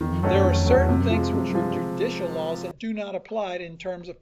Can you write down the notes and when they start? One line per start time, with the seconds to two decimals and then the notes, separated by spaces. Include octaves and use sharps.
0.01 E2 D#3
0.12 F2
0.23 F#2 F#3 A3 C#4 F#4
0.33 F#2
0.44 F2 D#3
0.66 E2 F#3 A3 C#4 F#4
0.78 E2
0.88 F2 C3
1.00 F#2
1.10 F2 F3 G#3
1.33 F#2 C3
1.54 G2 F3 G#3